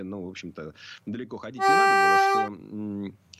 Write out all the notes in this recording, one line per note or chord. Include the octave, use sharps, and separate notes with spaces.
G4